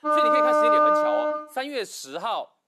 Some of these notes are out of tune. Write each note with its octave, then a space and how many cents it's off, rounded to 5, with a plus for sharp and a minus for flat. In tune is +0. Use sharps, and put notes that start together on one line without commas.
D4 +45